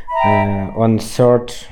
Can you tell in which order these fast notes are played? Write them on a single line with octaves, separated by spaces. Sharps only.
B5 E5 A#5 G5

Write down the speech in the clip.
uh, on third